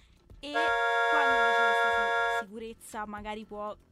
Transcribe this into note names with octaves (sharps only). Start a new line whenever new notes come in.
A#4 C#5 F5